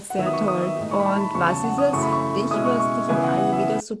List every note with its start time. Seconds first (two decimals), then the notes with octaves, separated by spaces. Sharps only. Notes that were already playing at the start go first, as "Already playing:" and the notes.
0.10 F#5
0.19 D#3 F#3 B3 E5
0.26 D#6
0.33 C#6
0.48 D#6
0.62 E5
0.76 A2 G#3 D#4
0.91 C#6
1.00 B5
1.06 A5
1.20 B5
1.35 E2 C#3 F#3 C#6
1.49 A5
1.64 F#5
1.78 D#6
1.93 F#2 C#3 E3 A3 C#6
2.02 B5
2.12 C#6
2.51 B2 G#3 C#4 E4 D#6
2.65 C#6
2.79 C#6
3.09 C#3 E3 B3 E4 G#5
3.24 F#5
3.38 F#5
3.52 E5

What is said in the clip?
sehr toll. Und was ist es für dich, was dich am Ayurveda so